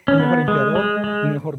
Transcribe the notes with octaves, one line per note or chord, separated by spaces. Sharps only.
C#4
B3
G#3
G#3
G#3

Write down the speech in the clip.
el mejor empleador, el mejor